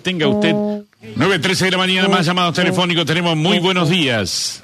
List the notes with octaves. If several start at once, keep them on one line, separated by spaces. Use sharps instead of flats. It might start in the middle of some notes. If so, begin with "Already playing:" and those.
G#3
G3
F#3
F3
E3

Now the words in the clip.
Tenga usted 9.13 de la mañana, más llamados telefónicos. Tenemos muy buenos días.